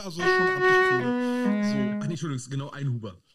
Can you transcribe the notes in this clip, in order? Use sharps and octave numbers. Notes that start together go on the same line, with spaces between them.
F#4
F#4
B3
G#3